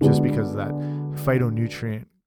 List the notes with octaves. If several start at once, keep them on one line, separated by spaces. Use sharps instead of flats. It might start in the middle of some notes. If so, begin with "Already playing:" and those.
D3 G#3 B3 D4 F#4